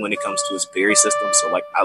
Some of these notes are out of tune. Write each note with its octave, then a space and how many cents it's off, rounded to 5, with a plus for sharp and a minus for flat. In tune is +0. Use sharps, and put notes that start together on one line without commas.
D5 -25
D5 +5